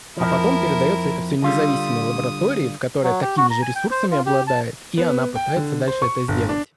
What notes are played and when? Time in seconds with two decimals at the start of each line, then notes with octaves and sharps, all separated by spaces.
0.17 F2 F3 E4 A#4
1.42 D3 G3 F4 D#6
3.03 F#3
3.22 G4
3.37 F#4
3.51 A#5
3.62 G#5
3.76 G5
3.91 C5
4.11 F4
4.26 G4
4.47 A5
4.98 B3
5.35 G5
5.57 D3
5.88 C5
6.02 C#6
6.28 G1
6.49 D4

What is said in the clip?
а потом передается это все независимой лаборатории, в которой такими же ресурсами обладает, и она пытается дальше это сделать.